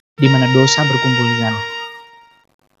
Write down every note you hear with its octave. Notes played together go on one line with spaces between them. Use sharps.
A#4 A#5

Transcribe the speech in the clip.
di mana dosa berkumpul di sana.